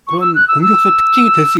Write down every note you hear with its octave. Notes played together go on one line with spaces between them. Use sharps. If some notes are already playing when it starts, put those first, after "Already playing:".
C#6
E6
F#6
E6
E6